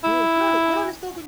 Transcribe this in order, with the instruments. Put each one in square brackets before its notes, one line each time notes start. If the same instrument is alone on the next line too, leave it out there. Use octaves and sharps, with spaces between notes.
[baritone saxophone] E4